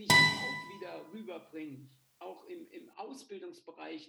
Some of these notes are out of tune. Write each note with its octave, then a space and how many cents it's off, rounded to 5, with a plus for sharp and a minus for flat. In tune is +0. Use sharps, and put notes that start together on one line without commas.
B5 +10